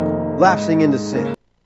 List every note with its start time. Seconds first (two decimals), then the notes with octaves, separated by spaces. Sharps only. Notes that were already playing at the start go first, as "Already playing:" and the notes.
Already playing: F1 F2 D#3 A#3 D#4
0.46 G#2 G#3 D#4
1.12 C#3 A#3 C#4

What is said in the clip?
lapsing into sin.